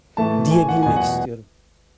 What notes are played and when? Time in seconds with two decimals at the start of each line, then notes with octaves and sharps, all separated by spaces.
0.17 A2 E3 A3 A5
0.51 G#5
0.69 F#5
0.83 E2 B2 F#3 G#5
0.96 F#5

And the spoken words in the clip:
diyebilmek istiyorum.